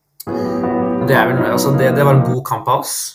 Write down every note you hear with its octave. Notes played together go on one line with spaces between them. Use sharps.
A2 F#3 B3 G#4
G4
A2 F#3 B3 F#4
G4
A2 F#3 B3 F4
E4
A2 F#3 B3 D#4
C3 F3 A#3
C3 F3 A#3 D#4